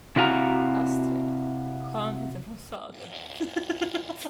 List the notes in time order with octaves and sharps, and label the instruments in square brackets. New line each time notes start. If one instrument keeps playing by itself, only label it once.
[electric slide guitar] C3 E4 F#4 F5 G#5 A#5